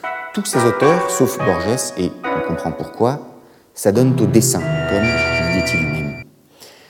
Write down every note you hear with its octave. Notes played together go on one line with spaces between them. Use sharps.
E5 F#5 B5
G4 A#4 B4 E5
F#4 B4 C#5 G5 C#6 D6
E4 C#5 D#5 G#5
C#4 D4 E4 B4 F#5 D#6
C3 E3
E2 D#3 E5 F6
B2 D7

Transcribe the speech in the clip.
Tous ces auteurs, sauf Borges, et on comprend pourquoi, s'adonnent au dessin, comme Ligeti lui-même.